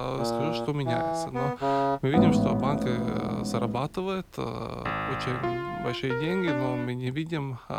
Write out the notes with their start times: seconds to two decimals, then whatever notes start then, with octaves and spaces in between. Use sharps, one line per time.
0.17 A#2
0.85 E3
1.34 B3
1.61 C#3
2.14 A1 G#2 B3
4.85 G#1
5.43 F4
6.10 A#4
6.48 D4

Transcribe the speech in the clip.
скажу, что меняется. Но мы видим, что банки э, зарабатывают э, очень большие деньги, но мы не видим